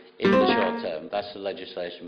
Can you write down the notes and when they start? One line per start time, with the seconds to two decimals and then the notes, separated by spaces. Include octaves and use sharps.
0.24 G3
0.32 C4
0.40 F#4
0.49 A#3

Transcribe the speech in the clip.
in the short term. That's the legislation.